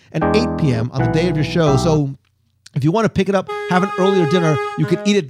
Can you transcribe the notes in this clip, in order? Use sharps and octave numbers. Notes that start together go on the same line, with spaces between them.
E2 G#3 D4 G5
B1 E3 F#5
B1 G4 E5
G#4
G#3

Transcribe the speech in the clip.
and 8 p.m. on the day of your show. So if you want to pick it up, have an earlier dinner, you could eat it